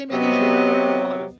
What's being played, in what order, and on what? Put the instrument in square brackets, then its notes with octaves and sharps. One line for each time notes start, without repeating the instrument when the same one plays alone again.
[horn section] C3 F#3 [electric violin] B3 D#5